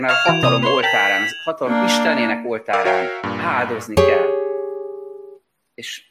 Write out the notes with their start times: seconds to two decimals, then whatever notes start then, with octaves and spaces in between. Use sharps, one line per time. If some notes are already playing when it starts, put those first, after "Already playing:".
0.09 F5 C#6 F6 G#6 E7 F7
0.25 E3 F#4 D7
0.43 C3 D#6
0.62 B4 C#5 C6
0.83 A#4 G5 A5 B6 F#7
1.67 A#3 D4
2.73 A#4 D5 F5 E6
2.85 F#4 A#4 C#5 E5 F5 G5
3.23 G2 A#2
3.97 G4 G#4 C#5